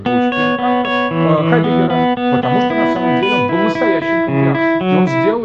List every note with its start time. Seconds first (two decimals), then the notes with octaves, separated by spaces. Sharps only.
0.06 B3
0.32 C#5
0.59 B3
0.85 C#5
1.11 E3
1.38 E3
1.64 B3
1.90 B3
2.17 B3
2.43 B3
2.70 E4
2.96 B3
3.23 B4
3.49 E4
3.75 E4
4.02 E4
4.28 C#3
4.55 E4
4.81 F#3
5.07 E4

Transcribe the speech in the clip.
был учителем Канта, Хайдегера? Потому что на самом деле он был настоящим кантианцем. И он сделал